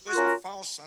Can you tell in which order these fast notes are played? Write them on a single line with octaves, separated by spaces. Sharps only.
F#4 F4 A#4 C#4